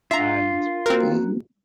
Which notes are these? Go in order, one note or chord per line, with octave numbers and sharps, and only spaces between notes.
D4 F4 E5 A#5
A#4
A#3 C4 F#4 A#4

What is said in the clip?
and Mhm.